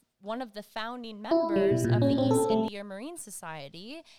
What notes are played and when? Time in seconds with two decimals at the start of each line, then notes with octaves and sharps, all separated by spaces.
1.31 E4
1.56 G3
1.71 B2
1.84 A#2
2.02 C#4
2.18 C4
2.31 A4
2.50 A3